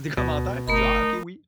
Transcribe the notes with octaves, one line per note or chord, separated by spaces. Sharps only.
D2 B2
G1 A3 D#4 A#4 B5